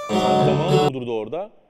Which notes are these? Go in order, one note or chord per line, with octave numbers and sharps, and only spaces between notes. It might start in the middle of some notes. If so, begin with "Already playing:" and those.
Already playing: D5
G#2 F#3
D2
D3 F#3